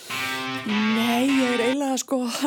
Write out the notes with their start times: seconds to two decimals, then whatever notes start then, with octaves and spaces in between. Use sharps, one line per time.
0.11 C3
0.70 B2
1.29 C3